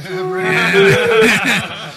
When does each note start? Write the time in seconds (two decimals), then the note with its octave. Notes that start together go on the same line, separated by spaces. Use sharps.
0.09 F#4
0.72 G4
0.92 B4
1.02 A#4
1.11 A4